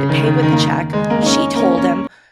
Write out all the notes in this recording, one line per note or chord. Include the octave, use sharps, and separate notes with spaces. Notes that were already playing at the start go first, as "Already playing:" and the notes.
Already playing: C#3
D#3
D#3
D#3
A#3
G#3
A#3
D#4
C#4
A#3
C#4
C#4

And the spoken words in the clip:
to pay with the check. She told him,